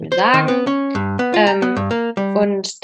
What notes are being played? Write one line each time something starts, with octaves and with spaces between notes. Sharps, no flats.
C5
D#3
B3
C#4
G2
B3
F4
A#5
B3
G2
A#3
G3